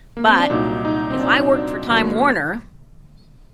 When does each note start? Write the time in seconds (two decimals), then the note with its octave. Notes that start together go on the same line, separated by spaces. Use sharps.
0.17 A#3
0.28 C4
0.40 D4
0.50 C2 A#2 F#3 D#4
0.85 D#4
1.10 C4
1.20 D4
1.54 D4
1.89 G2 D3 F#3 A#3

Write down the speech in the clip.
but if I worked for Time Warner,